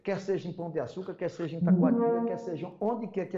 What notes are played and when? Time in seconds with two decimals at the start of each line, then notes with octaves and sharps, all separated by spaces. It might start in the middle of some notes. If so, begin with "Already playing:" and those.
1.61 F3
1.68 F#3
1.75 F3
1.82 C4
1.89 A#3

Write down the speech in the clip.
quer seja em Pão de Açúcar, quer seja em Taquaritinga, quer seja onde quer que